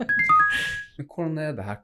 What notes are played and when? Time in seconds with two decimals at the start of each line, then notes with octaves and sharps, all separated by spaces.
0.09 G#6
0.19 C7
0.29 D#6
0.40 G#6